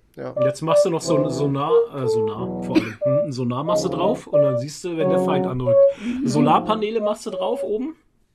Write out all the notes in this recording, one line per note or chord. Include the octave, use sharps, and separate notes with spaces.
D5
D5
D2 C3 E3 C5
A#4
A4
E2 B2 F#3
D5
D#2 C#3 F3 D#5
D#5
D5
F2 C#3 F#3 C#5
C#5
G#2 F3 D5
D#5
C#5